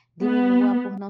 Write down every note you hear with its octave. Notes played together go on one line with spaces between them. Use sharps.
B3